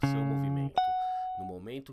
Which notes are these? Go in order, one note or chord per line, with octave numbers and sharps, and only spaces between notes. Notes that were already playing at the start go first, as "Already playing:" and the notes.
C#3
F#5